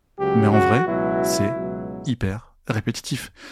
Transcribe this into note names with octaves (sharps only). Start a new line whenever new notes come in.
C#2 C#3 F#3 G4
F#4
C#2 B2 F#3 E4
C#2 B2 F#3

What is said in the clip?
mais en vrai, c'est hyper répétitif.